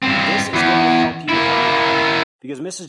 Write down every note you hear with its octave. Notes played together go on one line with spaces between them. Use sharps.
G2 C4
E2
A#3 E4